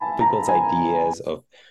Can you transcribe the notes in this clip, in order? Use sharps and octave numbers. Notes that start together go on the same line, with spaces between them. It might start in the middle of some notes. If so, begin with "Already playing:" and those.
Already playing: G#5 A5 B5
A#5
G#5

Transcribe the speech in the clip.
people's ideas of